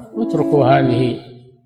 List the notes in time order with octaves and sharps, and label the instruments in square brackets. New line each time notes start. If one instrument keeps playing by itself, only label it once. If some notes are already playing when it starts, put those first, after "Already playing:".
[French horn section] C#4 E4